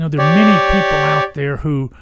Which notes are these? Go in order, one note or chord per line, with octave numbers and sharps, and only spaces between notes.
G4 C#5 D5